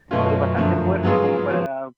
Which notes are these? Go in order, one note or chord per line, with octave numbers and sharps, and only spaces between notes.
F#2 B2 A3 C#4 F4
D3 F3 A3
G#2 F#3 B3 F4 G#4
F3 B3 F#4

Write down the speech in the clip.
pero es bastante fuerte como para